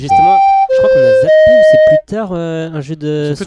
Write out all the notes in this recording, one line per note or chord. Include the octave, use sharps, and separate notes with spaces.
G5
C5
D#5